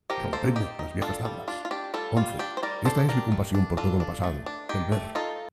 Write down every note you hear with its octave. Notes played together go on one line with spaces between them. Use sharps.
F3 G4 A#4
A#3 A4 C5
D#4 G4
D#4
D4 F4 A4
G3
D4 F4
F4
D4 G4
G3 F4 A4
G3 F4
D4 G4
C5
G3 A#4 D5
D4 A4 C5
D4 G4 A#4
A3
D4
D4 F4 A4
D4
A3
D4
D#3 G4
A3
D#4 F4 A4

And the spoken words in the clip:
rompedme las viejas tablas. 11. Esta es mi compasión por todo lo pasado, el ver